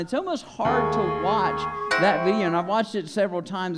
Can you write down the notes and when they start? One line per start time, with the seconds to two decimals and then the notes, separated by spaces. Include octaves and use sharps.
0.65 D#2 A3 A#3 G#4 C#6
1.91 C4 E4 F#5 A#6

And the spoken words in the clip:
It's almost hard to watch that video, and I've watched it several times.